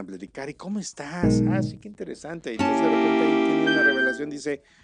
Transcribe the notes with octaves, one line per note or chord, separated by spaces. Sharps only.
B1 G#2 D#3
A#3 C#4 E4 G4 A5
G6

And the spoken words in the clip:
a platicar. ¿Y cómo estás? Ah, sí, qué interesante. Y entonces de repente ahí tiene una revelación, dice,